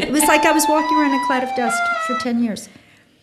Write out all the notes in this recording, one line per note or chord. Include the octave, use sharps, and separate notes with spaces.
A5
B5
B5
G5
F5
E5